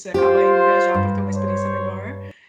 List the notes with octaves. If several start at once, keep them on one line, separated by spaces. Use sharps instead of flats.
F4 G4 C5
G2
C5 C#5